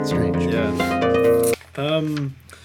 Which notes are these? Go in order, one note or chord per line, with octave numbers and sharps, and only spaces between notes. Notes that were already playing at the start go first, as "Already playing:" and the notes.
Already playing: D3 G#3 C4
F2
F2
G#3
C4 F5
D#5
A#2 D5
D#5
A#2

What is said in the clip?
strange Yeah. Um,